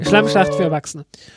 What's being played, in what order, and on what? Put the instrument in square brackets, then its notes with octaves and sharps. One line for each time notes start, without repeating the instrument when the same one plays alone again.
[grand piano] D3 [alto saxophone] C#5
[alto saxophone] D5
C#5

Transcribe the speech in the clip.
Schlammschlacht für Erwachsene.